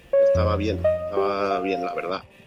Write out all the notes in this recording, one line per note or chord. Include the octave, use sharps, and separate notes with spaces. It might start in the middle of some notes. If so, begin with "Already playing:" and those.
C#5
F2
D#5
G4
F5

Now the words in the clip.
Estaba bien, estaba bien, la verdad.